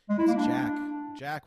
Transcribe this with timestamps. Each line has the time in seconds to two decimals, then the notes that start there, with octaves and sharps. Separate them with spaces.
0.09 G#3
0.19 E4
0.28 A#3
0.37 D4